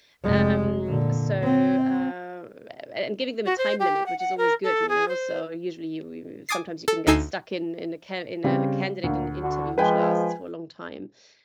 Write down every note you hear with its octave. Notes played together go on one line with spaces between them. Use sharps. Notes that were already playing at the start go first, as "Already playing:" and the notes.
F1 G#3
A#2 D3
C4
F#4
C5
G4
F#5
F#5
A#4
A4
G#4
C5
G#5 D6 D#6 A6 C7
A4
D2 D#4 A4 G#5 E6 C7
C#3 G3 C4
D2 A#2
D3 F#4
F3 G#3 B4 G5 G#5